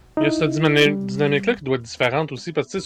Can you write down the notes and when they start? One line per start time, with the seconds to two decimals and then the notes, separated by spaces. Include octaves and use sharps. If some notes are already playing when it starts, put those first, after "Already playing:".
0.17 D#4 E4
0.86 G3